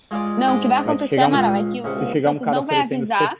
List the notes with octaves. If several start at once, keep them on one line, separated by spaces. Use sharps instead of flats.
G#3 F4 G#4 D5
G#2 G#3 D#5 C6 D6
C#2 A#2
C#2 C3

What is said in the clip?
Não, o que vai acontecer, Amaral, é que o, o Santos um não vai avisar.